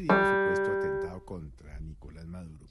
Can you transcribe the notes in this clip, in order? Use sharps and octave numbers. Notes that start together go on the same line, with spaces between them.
G3